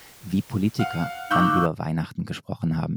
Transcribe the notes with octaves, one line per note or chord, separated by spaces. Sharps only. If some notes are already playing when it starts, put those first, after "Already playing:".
F5 F#5
D#4 F5 C#6 D6 E6 F#6 G6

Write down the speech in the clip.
wie Politiker dann über Weihnachten gesprochen haben.